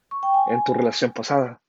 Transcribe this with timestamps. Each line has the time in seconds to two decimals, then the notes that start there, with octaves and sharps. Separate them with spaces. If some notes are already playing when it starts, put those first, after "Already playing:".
0.11 C#6
0.23 G5
0.34 G#5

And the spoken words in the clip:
en tu relación pasada.